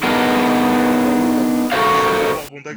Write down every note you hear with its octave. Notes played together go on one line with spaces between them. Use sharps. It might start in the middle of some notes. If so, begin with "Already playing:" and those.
B3 D4 D#4 G#4 A#4 B4
F#4 A4 A#4 C5 D5 F5